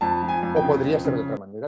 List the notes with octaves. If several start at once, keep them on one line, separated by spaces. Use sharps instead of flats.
F2 A5
F3
G#5
F2
G5
C#3
F2
C#3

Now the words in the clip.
¿O podría ser de otra manera?